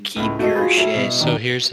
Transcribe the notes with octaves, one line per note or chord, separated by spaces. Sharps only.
C#2 A2
A3 F#4 D#5
F4 F#4 G#4 B5
F#3 G3 E4 A4
B2
D#3 D4 G4